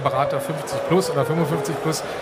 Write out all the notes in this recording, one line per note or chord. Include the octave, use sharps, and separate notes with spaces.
C#5
D5
C#5
C#5
B4
B4
A#4
A4
G#4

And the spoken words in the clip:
Berater 50 plus oder 55 plus